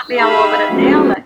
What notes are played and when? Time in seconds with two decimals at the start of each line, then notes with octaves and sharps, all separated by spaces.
0.15 D#4 G4 G#4 E5 F5 B5
0.70 F3 F#3 G#3 A3 B3 C#4